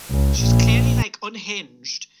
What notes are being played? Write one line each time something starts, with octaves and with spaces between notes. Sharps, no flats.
C#2
A#1